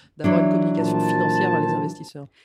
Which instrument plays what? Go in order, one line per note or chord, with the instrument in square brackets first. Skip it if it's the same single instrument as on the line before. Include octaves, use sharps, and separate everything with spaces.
[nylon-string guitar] E3 F#3 D4
[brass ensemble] A#2 C5 A5